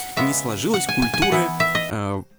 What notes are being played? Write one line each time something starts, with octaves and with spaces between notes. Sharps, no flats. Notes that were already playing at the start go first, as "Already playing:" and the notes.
Already playing: F#5
C#3 G#3 B3 E5
F#5
G#5
G#5
G#5
F#5
E3 B3 E4
E5
D#5